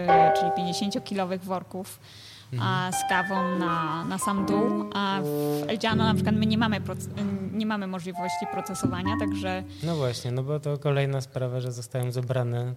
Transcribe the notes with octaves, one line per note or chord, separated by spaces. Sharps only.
G4 C5 D5 D#5 G5
G5
A6
C5
E3
D#6
B5
C6
G#1
G#3
D3
G2 A#2 C#3 E3 F#3 G#3
F5 A5
G#4 G5
E6
F#2 D4 B5 C#6 A#6